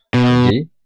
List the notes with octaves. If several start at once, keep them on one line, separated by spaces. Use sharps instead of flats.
B2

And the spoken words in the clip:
je vous dis,